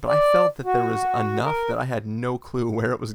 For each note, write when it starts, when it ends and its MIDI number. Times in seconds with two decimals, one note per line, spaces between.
0.08 0.47 74
0.65 1.38 66
1.44 1.71 70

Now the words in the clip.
But I felt that there was enough that I had no clue where it was